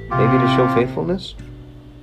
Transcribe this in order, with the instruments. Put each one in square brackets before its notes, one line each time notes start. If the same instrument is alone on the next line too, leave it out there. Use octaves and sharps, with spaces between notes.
[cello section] C3 [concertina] F4 G4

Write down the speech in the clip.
Maybe to show faithfulness?